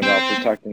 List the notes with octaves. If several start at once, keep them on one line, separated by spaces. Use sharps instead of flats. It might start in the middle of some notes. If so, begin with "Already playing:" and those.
C4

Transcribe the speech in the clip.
about protecting